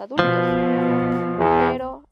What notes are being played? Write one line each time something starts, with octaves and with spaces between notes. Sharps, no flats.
B2 F3
E2